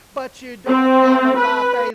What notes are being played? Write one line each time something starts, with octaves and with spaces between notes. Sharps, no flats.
C4
B4